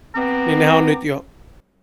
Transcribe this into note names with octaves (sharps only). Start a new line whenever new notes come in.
B3 C4 A#5 D6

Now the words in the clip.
niin nehän on nyt jo